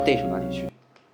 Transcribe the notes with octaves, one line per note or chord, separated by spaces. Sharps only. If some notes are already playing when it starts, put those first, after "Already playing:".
Already playing: C#2 C#5 F5
C3 F#3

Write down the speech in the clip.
对手那里去。